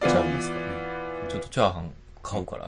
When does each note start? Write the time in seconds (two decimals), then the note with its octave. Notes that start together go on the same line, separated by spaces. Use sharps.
0.01 E3 B3 F4 D5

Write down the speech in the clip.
ちゃいますかね。ちょっとチャーハン買うから。